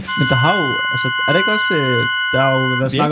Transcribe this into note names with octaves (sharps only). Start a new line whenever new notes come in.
C6 F#6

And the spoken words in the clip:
Men der har jo, altså, er der ikke også, øh, der har jo været snak